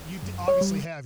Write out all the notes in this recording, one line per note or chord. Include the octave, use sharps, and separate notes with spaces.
F#2
C#5
G3